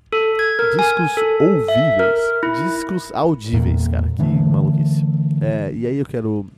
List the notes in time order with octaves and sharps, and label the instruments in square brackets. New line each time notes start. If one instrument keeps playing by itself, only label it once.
[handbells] A4
G#6
A#4
G#5
A4
E5
A#4
E4
[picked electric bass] E2 A#2 A#3
D3 E3 G#3 A3